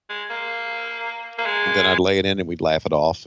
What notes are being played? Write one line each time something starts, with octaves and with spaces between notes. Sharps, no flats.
G#3
A#3
A#3
G#3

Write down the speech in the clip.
and then I'd lay it in, and we'd laugh it off.